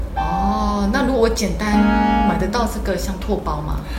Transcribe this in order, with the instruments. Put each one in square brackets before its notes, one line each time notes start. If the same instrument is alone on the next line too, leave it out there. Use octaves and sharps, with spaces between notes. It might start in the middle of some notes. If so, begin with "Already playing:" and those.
[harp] G5 A5
[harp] G#3 G#4 F#6 [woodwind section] A#3 C#4